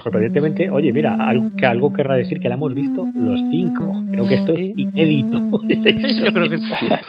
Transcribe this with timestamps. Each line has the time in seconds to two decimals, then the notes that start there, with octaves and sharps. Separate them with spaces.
0.09 F#3
0.27 F#3
0.45 G3
0.92 A#3
0.99 A3
1.52 G3
2.06 F#3
2.60 C4
2.74 C#4
2.86 C4
3.00 B3
3.13 B3
3.63 A#3
3.67 B3
3.81 G3
3.94 G#3
4.07 G3
4.75 G3
4.93 G3
5.11 A3
5.29 A#3
5.39 A3
5.50 G#3
5.60 A3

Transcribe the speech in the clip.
Sorprendentemente, oye, mira, algo, que algo querrá decir que la hemos visto los cinco. Creo que esto es inédito. Yo creo que sí.